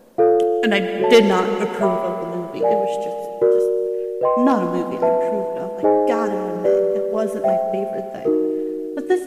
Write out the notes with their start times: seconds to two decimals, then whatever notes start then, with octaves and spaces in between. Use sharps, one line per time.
0.18 F4 A4 C#5 F5
1.00 F#4 A4 C#5 E5 A5
1.80 C#5 E5 G5 B5 D6
2.60 A#4 D5 F5 G#5
3.42 F#4 A#4 D5
4.21 B4 D#5 G5 C6
5.02 B4 E5 A5
5.83 D#4 G#4 C5 D#5 G#5
6.64 G4 B4 D5
7.44 C5 E5 G5
8.25 D#4 F#4 A#4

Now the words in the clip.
And I did not approve of the movie. It was just, just not a movie I approved of. I gotta admit, it wasn't my favorite thing. But this